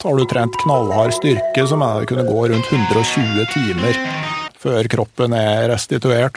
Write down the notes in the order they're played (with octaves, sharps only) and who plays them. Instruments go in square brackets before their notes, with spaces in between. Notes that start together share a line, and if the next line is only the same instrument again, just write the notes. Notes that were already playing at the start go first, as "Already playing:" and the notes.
[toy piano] F#4
B5
A#4
E5
F#4
E5
G#4
G#4
C5
[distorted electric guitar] C5
F#3
B2
F5
F#4
C4
D#3
D#4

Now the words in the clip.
Har du trent knallhard styrke, så mener jeg det kunne gå rundt 120 timer før kroppen er restituert.